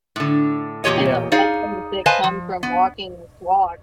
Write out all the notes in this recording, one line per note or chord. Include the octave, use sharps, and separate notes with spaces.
A2 D3
E2 A#2 F3 G4 C#5 D#5
D#4 G#4 D5 F5
B4 C5 D#5 F5 G#5 A5
F3
B3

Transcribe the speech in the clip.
And yeah. the blessings that come from walking this walk.